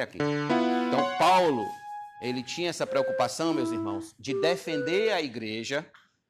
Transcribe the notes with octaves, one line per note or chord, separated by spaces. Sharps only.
D3
B3 E4 F4 F#5
C#5 F#5 C6
G#5
C5
E4
G4
B4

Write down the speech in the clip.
aqui. Então, Paulo, ele tinha essa preocupação, meus irmãos, de defender a igreja